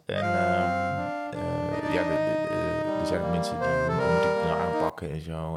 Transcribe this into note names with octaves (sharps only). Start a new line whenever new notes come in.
D#5
F3 F5
C4
D4
D4
D#4 D#5
D5
D#5
D#4
D#4
G3
A#3
C3 C5
A4
G3 A#4
A#3
D#4